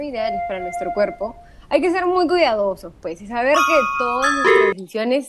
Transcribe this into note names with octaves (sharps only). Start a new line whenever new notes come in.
F5
C#6 D#6 F6 D#7
D#6 E6 G#6 A6
F#4 G4 A4 A#4